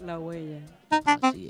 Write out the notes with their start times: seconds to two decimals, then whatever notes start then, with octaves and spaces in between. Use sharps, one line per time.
0.92 D#4
1.07 D4
1.23 C4